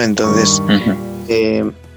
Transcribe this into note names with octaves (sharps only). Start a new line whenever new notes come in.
G2 D#3 G3 C#6
A#2 G3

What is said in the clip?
Entonces, eh,